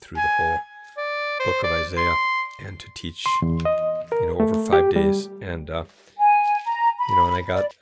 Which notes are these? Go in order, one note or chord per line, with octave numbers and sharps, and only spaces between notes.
G#5
D5
C5
D5
C6
C6
E2
D#5
A#4
A3
G4
G3
G#5
A#5
B5
D5